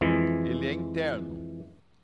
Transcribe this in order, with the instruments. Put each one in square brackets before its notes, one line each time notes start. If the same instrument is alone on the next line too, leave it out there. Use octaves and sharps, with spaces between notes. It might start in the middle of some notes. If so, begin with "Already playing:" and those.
[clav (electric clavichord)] F2 E3 G#3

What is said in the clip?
Ele é interno.